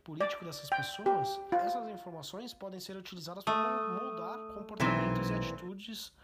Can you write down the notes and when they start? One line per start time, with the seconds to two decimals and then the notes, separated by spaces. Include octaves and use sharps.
0.21 D5
0.72 G5
1.06 G4
1.52 F4
3.47 A3 D#6
4.80 B1 A#2 E3 C4